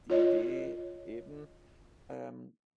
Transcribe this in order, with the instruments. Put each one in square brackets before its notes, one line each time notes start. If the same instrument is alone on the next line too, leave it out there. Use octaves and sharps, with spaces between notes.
[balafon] F4 C#5 D#5